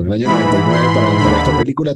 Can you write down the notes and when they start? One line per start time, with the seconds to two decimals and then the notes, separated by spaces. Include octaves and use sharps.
0.24 G#2 E3 B5
0.71 C6
1.18 D#2 D3 B5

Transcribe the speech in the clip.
en el año 99 para, para esta película